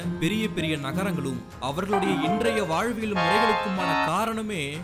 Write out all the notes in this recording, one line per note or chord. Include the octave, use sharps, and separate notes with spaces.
F3
D#4
F3
G5 B5
D#3 C#4 D#4
A4 F5 C6
C5 C#5
C5 D#5 F5 G#5 A5 C#6
E6
C#4 D#5 F#5 A5 A#5 E6